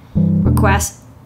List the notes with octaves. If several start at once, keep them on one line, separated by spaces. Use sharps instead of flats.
G2 E3 G3
E2 B2 A3 D4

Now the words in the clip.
requests.